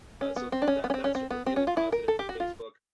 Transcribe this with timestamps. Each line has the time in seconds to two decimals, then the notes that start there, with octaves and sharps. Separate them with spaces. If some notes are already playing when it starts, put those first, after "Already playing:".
0.21 C#4
0.36 B3
0.52 C4
0.62 D4
0.68 C#4
0.84 B3
0.90 C#4
0.94 C4
1.04 C#4
1.15 C4
1.30 B3
1.46 C4
1.56 C#4
1.67 F4
1.77 E4
1.92 A#4
2.08 A4
2.19 G4
2.29 F#4
2.40 F4